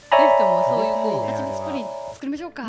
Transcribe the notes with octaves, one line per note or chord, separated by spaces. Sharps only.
C#5 D5 E5 G#5 A#5 B5